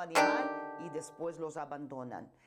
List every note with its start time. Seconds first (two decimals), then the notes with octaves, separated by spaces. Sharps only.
0.15 D3 D#3 D4 G4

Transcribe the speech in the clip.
animal y después los abandonan.